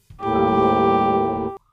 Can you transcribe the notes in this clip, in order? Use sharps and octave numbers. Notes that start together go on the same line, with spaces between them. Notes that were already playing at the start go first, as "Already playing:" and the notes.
D#2 A2 G4